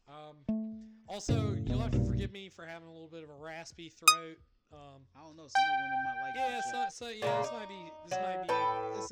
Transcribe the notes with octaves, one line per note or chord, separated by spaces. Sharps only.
A3
F#2 A2 C#3
F1 B2
B1 G2 A#2
D#6
G5
A#2 C#3 A#3
D#4
F#3
A2 A4 B4 G5